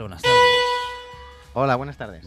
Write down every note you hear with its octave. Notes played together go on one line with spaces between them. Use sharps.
B4